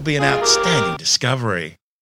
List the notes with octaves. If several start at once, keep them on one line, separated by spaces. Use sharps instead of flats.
F4 G#4
G4 A#4
G4 A#4